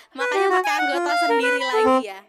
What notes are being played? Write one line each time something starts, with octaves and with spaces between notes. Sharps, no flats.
B4
G4
F#4
G#5
F#5
F4
F5
A#4
B4
B5
A4
C4